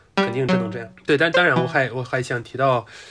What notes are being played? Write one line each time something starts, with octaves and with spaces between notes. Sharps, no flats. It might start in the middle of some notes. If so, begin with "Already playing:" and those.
G3
F#3
C5
E3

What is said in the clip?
肯定只能这样。对，但当然我还我还想提到。